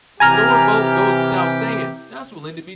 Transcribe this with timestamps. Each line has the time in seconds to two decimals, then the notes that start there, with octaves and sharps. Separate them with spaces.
0.20 C3 E3 G4 G#5 A#5 F6